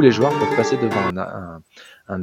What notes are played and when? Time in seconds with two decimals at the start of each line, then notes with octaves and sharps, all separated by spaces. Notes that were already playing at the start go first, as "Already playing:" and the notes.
Already playing: C3 D#3 A3
0.21 A4
0.30 D3 G3 A#4
0.41 A4
0.51 G#4
0.60 G4
0.91 B2 F#3 A3 F4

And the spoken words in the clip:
les joueurs peuvent passer devant un,